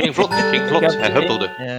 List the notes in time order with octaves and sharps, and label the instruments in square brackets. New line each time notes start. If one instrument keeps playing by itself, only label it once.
[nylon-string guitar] F3 C4
[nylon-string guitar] G3 A4 [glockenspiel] A5 F#6 A6 [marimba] A#5
[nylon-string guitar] F#3 [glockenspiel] F7